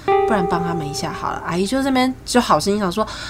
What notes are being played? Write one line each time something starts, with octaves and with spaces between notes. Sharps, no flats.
G4 G#4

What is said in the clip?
不然帮他们一下好了。阿姨就这边就好心想说